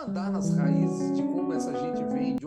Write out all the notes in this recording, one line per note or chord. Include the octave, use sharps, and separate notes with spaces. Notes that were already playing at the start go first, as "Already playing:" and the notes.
G3
G3
E3
C#4
F#4
C#4
D4
F#4
B3
B3
A3
C4